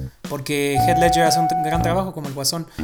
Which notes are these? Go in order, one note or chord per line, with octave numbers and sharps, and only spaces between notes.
F#5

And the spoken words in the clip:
porque Heath Ledger hace un gran trabajo como el Guasón